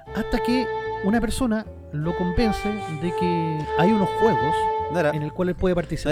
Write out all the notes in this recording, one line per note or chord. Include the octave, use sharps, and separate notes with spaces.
A4
A4
G4
A4
A4